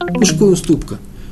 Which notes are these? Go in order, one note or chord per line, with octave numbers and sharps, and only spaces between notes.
F4
F3
B3
F#3
D#3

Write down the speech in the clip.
Ну, что такое уступка?